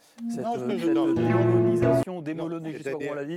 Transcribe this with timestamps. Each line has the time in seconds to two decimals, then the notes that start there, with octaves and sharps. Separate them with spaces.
0.18 A#3
0.79 E4
1.16 A#2 E3 F4
1.30 A3
1.82 B2 A#3 C#4 E5